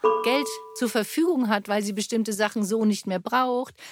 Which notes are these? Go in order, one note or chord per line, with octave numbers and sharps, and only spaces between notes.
A4 B5 D6